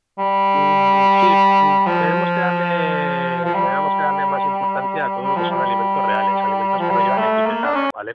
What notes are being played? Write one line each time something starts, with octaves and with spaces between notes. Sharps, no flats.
G3
F3
F3
G3
G3
F3
G3
F3
G3
A3
A#3
D4
C#4